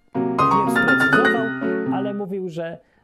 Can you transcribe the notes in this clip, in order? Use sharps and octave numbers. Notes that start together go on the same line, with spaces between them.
C3 F#3 A#3
C#2 C6 D#6
A#5 C#6
C3 F#3 A#3
F6 A6
C3 F6 A6
F6 A6
F#3 A3 C#4 D#6 F#6
F#6 A#6
C3
F#3 A3 C#4
C3